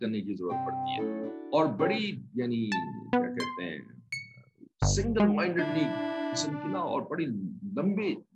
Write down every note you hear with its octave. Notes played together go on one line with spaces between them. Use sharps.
G2 C3 C4 D#5 G5
F#3 A3 C#4 D#4 E4 A4
D4 E4 F#4
C4 C#4 A4 A#4 C#5
A5
B3
C6
C#7
G1
G#3
D4 E4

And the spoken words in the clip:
کرنے کی ضرورت پڑتی ہے۔ اور بڑی یعنی کیا کہتے ہیں سنگل مائنڈڈلی قسم کی نا اور بڑی لمبے